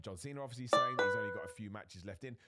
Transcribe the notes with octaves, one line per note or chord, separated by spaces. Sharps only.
D5
B4